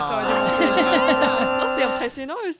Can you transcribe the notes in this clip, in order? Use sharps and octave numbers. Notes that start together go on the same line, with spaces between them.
C4 D4 A5 F6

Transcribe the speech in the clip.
dû monter. Ah. Non, c'est impressionnant.